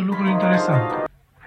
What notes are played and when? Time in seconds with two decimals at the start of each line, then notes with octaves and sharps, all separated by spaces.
0.12 C#5 F5 B5 C6
0.26 C3 D#3
0.41 F4 G#4 A#4 F5
0.53 D3 G#3 C5 A5
0.71 F#4 A4 D#5 F5
0.90 D#3 G3 B3